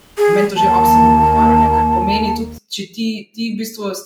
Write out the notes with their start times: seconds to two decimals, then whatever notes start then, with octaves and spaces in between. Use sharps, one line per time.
0.18 G#4
0.57 D#2 A#3 A5